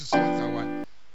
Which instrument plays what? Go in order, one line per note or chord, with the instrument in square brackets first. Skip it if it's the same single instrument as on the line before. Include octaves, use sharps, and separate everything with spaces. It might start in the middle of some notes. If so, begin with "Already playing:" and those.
[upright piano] F3 B3 D4 G5